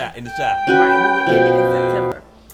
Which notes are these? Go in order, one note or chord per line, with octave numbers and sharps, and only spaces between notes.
G5
C#4 F#4 B4
B2 F3